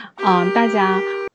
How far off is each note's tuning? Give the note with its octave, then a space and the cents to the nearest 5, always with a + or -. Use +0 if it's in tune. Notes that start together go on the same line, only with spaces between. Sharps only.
G4 +10 A#4 +20